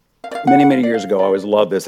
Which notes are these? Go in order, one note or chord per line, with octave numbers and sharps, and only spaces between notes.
F5
D5
F5
F#5
F#5
F5
D5
F5
D5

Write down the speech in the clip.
many, many years ago. I always loved this.